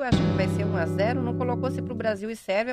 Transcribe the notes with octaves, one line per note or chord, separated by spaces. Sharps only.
G2 E3 F#3